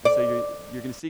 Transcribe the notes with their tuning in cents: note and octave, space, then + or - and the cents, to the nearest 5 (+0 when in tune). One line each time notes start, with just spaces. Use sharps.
D5 +0